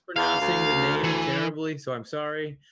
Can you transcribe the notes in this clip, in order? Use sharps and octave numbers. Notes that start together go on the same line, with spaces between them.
E2 F5
D2
E3